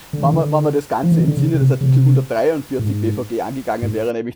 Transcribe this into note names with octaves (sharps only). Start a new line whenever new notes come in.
D3
D#3
D3
F3
E3
D#3
D3
C#3
C#3
C3
C#3
C3
A2
G#2
G#2